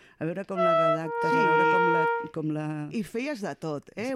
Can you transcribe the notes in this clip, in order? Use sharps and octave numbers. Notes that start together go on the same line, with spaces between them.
E5
A#4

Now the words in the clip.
a veure com la redactes, Sí. a veure com la... Com la... I feies de tot, eh?